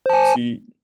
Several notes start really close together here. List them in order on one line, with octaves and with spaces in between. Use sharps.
C5 A5 G#5